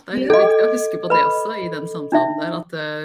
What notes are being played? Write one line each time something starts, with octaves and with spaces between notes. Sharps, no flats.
A4 D#5
B4 B5
D4 D#4 E5